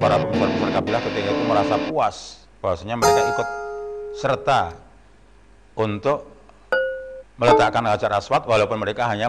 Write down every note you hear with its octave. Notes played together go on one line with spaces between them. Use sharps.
D#2 B2 D3 F#3
F1 D#3 A#3 D4 E4
B3 C4 D#4
D3
G#4 F5 A#5
C5
D#4 A4